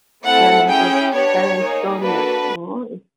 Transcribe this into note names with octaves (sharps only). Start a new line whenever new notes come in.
A3 C4 E4 A4 F#5
C#4 E4 G#4 G5
B3 D4 G4 C#5
A#3 D#4 G#4
A#3 D4 F#4 A4 B4